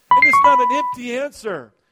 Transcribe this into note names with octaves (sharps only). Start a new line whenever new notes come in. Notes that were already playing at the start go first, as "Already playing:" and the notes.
B5
C7
C#6
B5